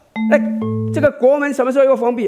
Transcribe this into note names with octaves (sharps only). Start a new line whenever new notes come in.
A3
A2